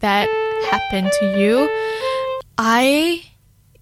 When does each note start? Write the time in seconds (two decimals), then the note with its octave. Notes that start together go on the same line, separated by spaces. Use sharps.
0.20 A4
0.66 G5
1.04 D5
1.56 A4
2.02 C5